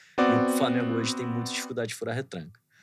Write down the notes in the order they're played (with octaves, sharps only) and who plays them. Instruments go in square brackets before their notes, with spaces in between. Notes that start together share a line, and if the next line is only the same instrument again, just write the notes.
[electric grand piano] B3 C4 F#4 D5